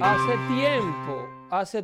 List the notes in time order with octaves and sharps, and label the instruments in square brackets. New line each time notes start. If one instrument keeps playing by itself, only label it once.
[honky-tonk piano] C3 [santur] C5 D6